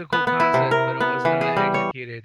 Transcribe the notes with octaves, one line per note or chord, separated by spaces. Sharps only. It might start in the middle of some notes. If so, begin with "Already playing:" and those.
B3
B3
E4
C3
A#4
B3
E3
G#4
G3
C#5